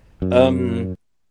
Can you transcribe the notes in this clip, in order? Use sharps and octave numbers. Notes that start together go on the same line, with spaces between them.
F#2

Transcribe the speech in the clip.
Ähm,